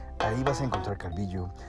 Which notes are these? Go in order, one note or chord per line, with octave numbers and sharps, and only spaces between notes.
F3
E3
F#3